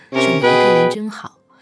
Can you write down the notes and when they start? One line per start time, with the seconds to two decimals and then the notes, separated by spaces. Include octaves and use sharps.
0.13 C3 C#4 A#4
0.43 B2 G#4 B4 G5